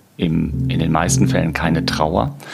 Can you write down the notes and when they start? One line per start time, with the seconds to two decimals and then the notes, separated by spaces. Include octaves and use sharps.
0.23 D2
0.51 C3 F3 A3 C4
0.79 D2
1.06 C3 F3 A3 C4
1.35 D2
1.63 C3 F3 A3 C4
1.90 D2